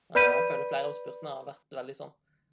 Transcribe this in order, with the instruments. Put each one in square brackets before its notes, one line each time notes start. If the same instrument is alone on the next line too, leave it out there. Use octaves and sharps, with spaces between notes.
[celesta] B4 D5 B5 G6 B6 D#7